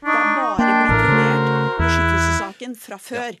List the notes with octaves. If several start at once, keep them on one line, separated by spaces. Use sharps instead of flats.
D4 D#4 C#6
A#3 D4 D#5 G5 A5 C6
A1 A2 A#4
C#3 A3 F#4 C5 C6
E2 E4 F#6